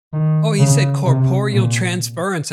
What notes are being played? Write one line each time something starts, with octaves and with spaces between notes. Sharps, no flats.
D#3
C#3
C3
A#2